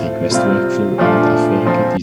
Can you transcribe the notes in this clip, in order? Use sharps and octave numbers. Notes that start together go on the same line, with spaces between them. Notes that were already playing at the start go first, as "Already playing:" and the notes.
Already playing: A2 A3 C4 F4
C3 G3 C4 F4
A#2 F3 A3 D4 F4
A#2 F3 C4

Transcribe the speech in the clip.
Request Workflow aan het afwerken. Die